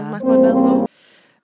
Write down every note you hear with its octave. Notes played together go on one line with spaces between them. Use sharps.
E2 C#3 G3 A#3 C4 C5
C4 C5